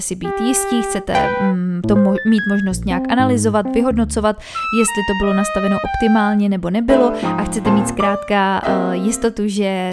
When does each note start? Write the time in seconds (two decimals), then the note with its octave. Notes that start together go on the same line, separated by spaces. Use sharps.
0.25 G4
1.15 B4 G5
1.84 A2
1.96 C5
2.18 A6
2.39 G#6
2.71 A#1
2.91 C4
3.20 G#2
3.65 C4
3.91 D2
4.56 E6
4.88 A#5
5.23 D#5
5.85 G5
6.89 A3 D4 G4 B4 E5
7.22 G#2 F3 G5 A#5 D#6
7.65 D#1 A#2 C4 C5 A5 C6
8.00 D5 D6
8.63 A#3 C4 G4 D#5 E5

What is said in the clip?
si být jistí, chcete mm, to mo- mít možnost nějak analyzovat, vyhodnocovat, jestli to bylo nastaveno optimálně nebo nebylo a chcete mít zkrátka uh, jistotu, že